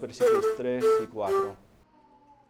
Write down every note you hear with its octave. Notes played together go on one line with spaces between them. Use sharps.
B4
A4
G4
A4
A4
G4